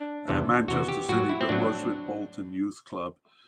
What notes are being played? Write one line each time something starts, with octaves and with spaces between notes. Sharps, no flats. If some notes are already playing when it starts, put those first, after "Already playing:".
Already playing: D4
E2 C3 E3
E2 C3 E3 F#4
G4
A2 F#3 F#4
E4
C4
A2 F#3 D4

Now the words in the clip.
uh, Manchester City, but was with Bolton Youth Club